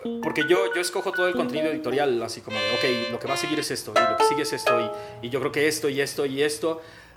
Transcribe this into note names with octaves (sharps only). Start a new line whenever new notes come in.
A#3
A5
F#6
A#4
F#6
F#6
B3
D#4
G4
C5 D5
F4
F4 C5 E5
A4
G#4 D#5 E5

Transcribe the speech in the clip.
porque yo, yo escojo todo el contenido editorial, así como de, ok, lo que va a seguir es esto, y lo que sigue es esto, y, y yo creo que esto, y esto, y esto.